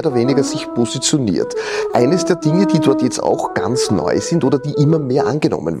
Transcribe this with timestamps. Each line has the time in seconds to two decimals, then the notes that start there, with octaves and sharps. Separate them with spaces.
0.08 F#4
0.23 E4
0.30 B3
0.37 C#4
0.47 D#4
0.57 E4
1.39 B4
1.53 A4
1.64 A4
1.68 G#4
1.78 A4
1.82 G#4
1.90 F#4
1.97 E4
2.40 D#4
3.28 E4
3.42 F#4
3.56 A4
3.71 A4
3.84 F#4
3.99 A4
4.13 B4
4.28 B4
4.72 A4
4.86 G#4
5.16 G#4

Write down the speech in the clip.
oder weniger sich positioniert. Eines der Dinge, die dort jetzt auch ganz neu sind oder die immer mehr angenommen